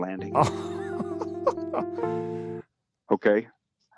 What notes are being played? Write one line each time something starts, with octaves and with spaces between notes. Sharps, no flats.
G2 F3 A3 G4
F4
E4 G4
F4
G4
F4
E4
F4
E4
F4
A#4
A2 E3 A#3 F4 A4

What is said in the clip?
landing. Oh, Okay.